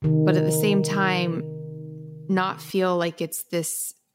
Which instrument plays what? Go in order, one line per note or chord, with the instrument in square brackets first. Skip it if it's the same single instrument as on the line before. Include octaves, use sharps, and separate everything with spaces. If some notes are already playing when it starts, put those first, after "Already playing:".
[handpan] C3 D#3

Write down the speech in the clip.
but at the same time not feel like it's this